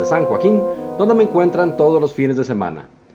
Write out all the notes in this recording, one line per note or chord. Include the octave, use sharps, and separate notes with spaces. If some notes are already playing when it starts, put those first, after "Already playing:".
Already playing: F3 B3 F4 C5
F2 D#3 B3 D#4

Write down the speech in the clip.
de San Joaquín, donde me encuentran todos los fines de semana.